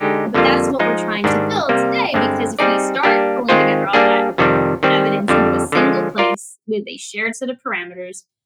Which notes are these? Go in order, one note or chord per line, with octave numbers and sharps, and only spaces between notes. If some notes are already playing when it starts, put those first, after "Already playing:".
Already playing: D3 G#3 D#4 G4
F2 D3 G3 A#3 F4
F3 G#3 D#4
G#2 D#3 G3 D4
C3 G3 A#3
G2 D3 G#3 C4
G3 C4 D#4 G#4 D5
G3 A#3 D4 G4
D#3 G#3 C4 F4 C5
G3 A#3 D4 G#4
F2 C3 D#3 G3
D#3 G3 C4
F2 D3 G3
D3 F3 G#3
F4 A#4 D5